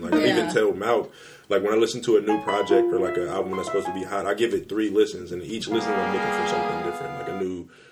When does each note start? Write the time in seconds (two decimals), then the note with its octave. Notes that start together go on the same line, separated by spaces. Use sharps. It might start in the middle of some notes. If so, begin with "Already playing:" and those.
0.12 D#4
2.29 G#5
2.47 B5
2.70 F4
3.04 E5
3.36 F#5
3.53 C6
3.67 E5
3.85 G#5
5.71 G3 A#3 B3 G#4 F5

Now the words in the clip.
Like I even Yeah. tell Malk, like when I listen to a new project or like an album that's supposed to be hot, I give it three listens, and each listen I'm looking for something different, like a new,